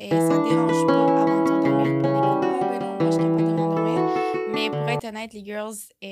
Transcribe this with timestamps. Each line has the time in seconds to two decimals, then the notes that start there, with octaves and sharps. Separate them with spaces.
0.11 E3
0.30 D4
0.50 E3
0.69 B4
0.88 C#4
1.08 E4
1.27 C#4
1.45 C#4
1.65 C#3
1.85 C#3
2.04 C#4
2.23 G3
2.42 F#4
2.61 G3
2.81 G3
3.00 E3
3.19 E3
3.38 E3
3.57 E3
3.77 A4
3.96 F#4
4.16 A4
4.34 F#4
4.54 D4
4.73 D3